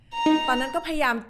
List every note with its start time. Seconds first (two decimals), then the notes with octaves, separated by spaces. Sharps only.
0.15 A#5
0.26 D#4